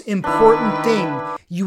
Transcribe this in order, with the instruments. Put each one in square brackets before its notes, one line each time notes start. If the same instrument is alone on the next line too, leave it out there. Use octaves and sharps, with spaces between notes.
[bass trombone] D#3 [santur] D4 E4 [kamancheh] B4